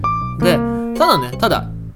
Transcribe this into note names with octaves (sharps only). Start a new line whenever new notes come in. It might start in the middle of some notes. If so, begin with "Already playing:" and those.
D6
A#3
B5